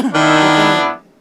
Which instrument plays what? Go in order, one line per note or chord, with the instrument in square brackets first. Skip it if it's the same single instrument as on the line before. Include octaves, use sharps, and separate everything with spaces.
[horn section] D#3 [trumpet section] B3 D4 E4